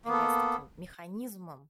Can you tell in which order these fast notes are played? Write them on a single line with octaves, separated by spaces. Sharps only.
A#3 B3 A4